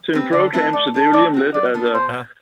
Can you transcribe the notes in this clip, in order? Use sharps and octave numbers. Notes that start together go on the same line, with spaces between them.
C4 G4 B4
D3 D5
A3 C4 E4 B4
A3 D5
D4 A4
A3 D5
C4 F#4
F#3 D5
B3 D4 A4
B2 C5